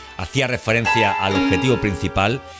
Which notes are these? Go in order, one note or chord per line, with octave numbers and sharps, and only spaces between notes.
G#4 A5 B5
C#4 A#4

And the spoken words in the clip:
hacía referencia al objetivo principal